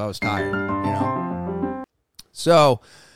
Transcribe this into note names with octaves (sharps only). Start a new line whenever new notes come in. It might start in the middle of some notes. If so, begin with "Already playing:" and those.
G2 C7
G3 A6
G2 F6
G2 C6
C3 A5
C4
C6
F3
F2
G3
C4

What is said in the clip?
I was tired, you know. So,